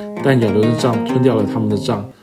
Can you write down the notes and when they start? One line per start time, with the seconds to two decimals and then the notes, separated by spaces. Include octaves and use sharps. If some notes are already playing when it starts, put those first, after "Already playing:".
Already playing: G#3
0.17 A#2 F3
0.42 G#3
0.47 C2 A#3
0.63 D#3 D#4
0.78 A#2 F3 G#3
0.93 A#3
1.08 D#2 C3 C4
1.39 D#3
1.70 D#2